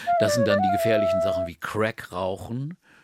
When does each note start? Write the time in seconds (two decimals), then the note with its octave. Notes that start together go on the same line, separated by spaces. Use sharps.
0.07 F5
0.18 E5
0.28 D5
0.38 C#5
0.49 D5
0.59 F#5
0.69 F5
0.79 E5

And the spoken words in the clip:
das sind dann die gefährlichen Sachen wie Crack rauchen.